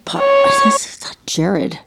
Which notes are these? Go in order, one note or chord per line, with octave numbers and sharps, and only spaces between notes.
C#5